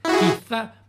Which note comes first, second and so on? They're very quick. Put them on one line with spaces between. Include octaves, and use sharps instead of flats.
E4 F#4 G#4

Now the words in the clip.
quizá